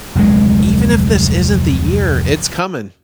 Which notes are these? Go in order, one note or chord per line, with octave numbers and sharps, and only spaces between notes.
F1 D2 F#3 G#3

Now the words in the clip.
even if this isn't the year, it's coming.